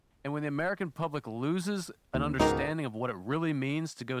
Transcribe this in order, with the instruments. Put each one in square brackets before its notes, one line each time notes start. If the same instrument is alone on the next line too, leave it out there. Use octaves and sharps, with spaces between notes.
[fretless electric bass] D#2
[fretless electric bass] C#2 G#2 B2 [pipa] D#3 A#3 D#4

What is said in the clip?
and when the American public loses an understanding of what it really means to go